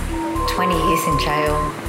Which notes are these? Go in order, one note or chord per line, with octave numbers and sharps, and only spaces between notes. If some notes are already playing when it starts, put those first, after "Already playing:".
E4 A#5
D5
C6
B4
C#6
G#4 C6
E4 C#6
D5 C6
C#6
B4 C6
F#4 C#6
D4 C6
C#6
D4 C6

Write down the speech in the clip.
20 years in jail,